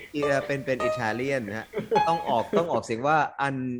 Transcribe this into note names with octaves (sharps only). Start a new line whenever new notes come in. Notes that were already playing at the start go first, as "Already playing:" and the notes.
D5
D#5
G#5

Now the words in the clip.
เอ่อเป็นเป็นอิตาเลียนนะฮะต้องออกต้องออกเสียงว่าอัน